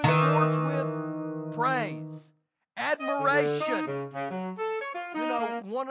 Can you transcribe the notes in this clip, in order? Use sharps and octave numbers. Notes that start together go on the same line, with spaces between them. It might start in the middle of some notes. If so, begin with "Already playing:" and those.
D#3 E3
D#5
D3
D3
D#4
C#3
C#3
F#3
A4
C#5
F4
D#4
A#3